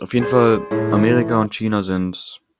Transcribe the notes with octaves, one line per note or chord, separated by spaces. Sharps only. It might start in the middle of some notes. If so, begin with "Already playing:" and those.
G#4 C5 D5
A2 G#4
E3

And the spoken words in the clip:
Auf jeden Fall, Amerika und China sind